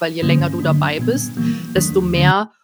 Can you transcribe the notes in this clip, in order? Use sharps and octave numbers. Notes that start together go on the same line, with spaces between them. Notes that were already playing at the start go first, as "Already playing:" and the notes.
G2 D3 F#3 A#3 C#4
D3 F#3 A#3 D4
A#2 G3 B3
E3 G3 A#3
D#2 D#3 F#3 A3 D4
D3 F#3 A3 C#4